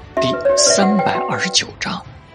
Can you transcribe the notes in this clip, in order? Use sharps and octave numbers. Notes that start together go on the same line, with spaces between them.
F#4 E5
B4
F#4 C#5
D5
B4 E5
F#4 F#5
B4 G5
F#4
B4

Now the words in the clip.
第三百二十九章：